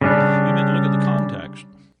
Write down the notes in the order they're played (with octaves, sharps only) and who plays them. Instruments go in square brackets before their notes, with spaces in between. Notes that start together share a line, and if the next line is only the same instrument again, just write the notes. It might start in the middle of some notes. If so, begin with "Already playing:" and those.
[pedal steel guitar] C#3 G3 D4